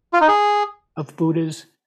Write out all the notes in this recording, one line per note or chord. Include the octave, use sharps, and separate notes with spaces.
F4
D#4
G#4